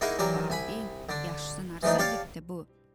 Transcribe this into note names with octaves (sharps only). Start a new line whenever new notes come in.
A#3 D#4 E4 F#4 G#4 A#4
E3 F#3 G4 A#4 D5
C2 G#5 B5
D3 D4
E3 F3 A3 D4 D#4
G4 C#5 D5 F5 A5